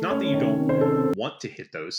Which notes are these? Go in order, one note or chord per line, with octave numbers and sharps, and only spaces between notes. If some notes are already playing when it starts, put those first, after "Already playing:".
Already playing: A3
C#4 C#5
D#3
C3
C5
C#4 A4